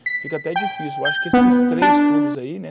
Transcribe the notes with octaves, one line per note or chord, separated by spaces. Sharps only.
B6
G5
G6
B3
D4